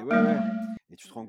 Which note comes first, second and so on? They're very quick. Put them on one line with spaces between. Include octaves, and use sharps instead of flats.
A#3 G3 A3